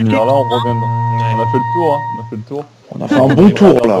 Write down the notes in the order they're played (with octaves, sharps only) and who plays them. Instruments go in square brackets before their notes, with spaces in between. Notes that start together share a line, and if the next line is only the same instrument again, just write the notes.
[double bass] A#2 [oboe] A#5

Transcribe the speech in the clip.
univers-là. On reviendra. Ouais. On a fait le tour. Hein. On a fait le tour. On a fait un bon tour Dans là.